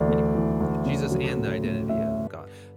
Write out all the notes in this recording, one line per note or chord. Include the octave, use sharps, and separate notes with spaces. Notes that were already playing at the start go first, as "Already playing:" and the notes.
Already playing: D2 E3 D5
A3
E3
D2
C#3
F#3
A2
A2
A2 E5